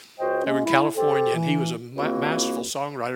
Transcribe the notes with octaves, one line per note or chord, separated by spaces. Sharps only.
C#2 F#4 C5 D#5 G5
G#3 A#3 C#4
E4
C4 G4 A4
E3
C#2 A#3 C4 E4 F#4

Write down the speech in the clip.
They were in California, and he was a ma- masterful songwriter.